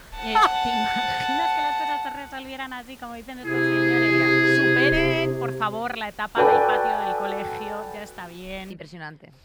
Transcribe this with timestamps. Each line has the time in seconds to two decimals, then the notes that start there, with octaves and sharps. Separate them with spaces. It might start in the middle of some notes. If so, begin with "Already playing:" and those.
0.17 F#5 A5
3.44 C3 E4 G#4
6.37 F#4 A4 B4 D5 G5 G#5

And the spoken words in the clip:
Eh, ¿Te imaginas que las cosas se resolvieran así, como dicen estos señores? Tía. Superen, por favor, la etapa del patio del colegio, ya está bien. Impresionante.